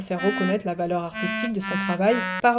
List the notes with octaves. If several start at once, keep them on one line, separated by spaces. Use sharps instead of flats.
C4
A3
G3
F#3